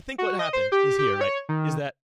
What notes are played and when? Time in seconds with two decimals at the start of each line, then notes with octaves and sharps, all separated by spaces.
0.18 F#4
0.39 D#5
0.53 C5
0.72 G4
0.99 G4
1.21 C#5
1.49 D#3